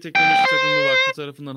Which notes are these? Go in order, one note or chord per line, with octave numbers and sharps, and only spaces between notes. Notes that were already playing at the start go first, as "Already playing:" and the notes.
B1 G5
C5